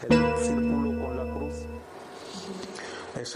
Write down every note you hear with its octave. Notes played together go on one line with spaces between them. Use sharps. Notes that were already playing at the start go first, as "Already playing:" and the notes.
D#2 A#3 B4 E7